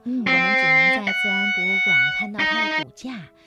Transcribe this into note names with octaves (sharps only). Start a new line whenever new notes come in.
C4
F#5
D#4